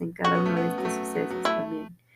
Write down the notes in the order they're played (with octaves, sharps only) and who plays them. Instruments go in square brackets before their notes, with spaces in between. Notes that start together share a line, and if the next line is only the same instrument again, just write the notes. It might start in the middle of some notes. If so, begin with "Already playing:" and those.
[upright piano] C#4 [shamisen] F#4
[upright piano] B3
A3
B3
F#3
A3
B3
F#3
[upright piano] A3 [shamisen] E4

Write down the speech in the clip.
en cada uno de estos sucesos también.